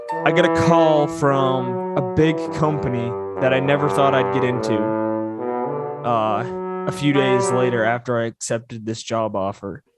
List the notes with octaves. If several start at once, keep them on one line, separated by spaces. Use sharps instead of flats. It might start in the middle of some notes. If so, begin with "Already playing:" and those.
E3
F#3
F#3
E3
G2
F#2
G2
A2
B2
D3
F#3
G3
F#3